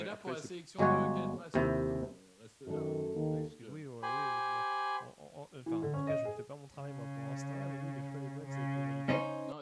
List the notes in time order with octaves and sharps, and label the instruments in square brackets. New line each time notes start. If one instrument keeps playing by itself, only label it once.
[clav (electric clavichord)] G1 F#3 G#3 G4 C#5 F#5
D#2 C3 E4
[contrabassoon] F#2 [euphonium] D#3 [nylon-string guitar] A3 D4 A4
[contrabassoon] D#2 [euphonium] D#3
[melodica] G4 C5 G#5 B5
[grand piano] E3
D3
C#4
D#5
G#4
[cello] C#3
C#3
[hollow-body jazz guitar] C#4 D#4 C5